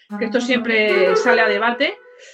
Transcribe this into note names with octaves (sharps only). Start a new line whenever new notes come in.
G#3
B3
A3
F#4
G#4
B4
A4
B4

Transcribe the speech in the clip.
esto siempre sale a debate.